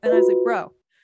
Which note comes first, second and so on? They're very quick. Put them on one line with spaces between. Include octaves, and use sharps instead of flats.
B4 D#5 F4 F#4